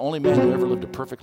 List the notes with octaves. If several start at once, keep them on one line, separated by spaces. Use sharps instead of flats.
F#3
B2
C4
F#3